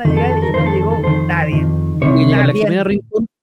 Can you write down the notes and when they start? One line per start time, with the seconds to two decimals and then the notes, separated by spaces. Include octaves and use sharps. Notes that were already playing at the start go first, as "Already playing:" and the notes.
0.05 F2 D#3
0.17 A4
0.30 A4
0.42 A#4
0.54 F2 D#3 C5
0.66 A4
0.91 A4
1.03 F2 D#3 C5
1.52 F2 D#3
2.01 C2 C3 D#3 C#5